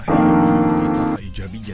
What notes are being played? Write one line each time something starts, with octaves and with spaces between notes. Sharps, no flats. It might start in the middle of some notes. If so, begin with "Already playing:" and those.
F2 D#3 A#3 D4